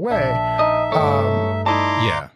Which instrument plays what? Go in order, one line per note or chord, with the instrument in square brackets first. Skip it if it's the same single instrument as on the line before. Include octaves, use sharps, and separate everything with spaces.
[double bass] A#1 [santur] D4 [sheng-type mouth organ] E5
[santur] D#4 [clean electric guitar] D#5
[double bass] G2 A3 [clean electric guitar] A4 C#5
[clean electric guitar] D#4 E4 A5 [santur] D5 D#5 [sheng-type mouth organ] A#5 C6 D6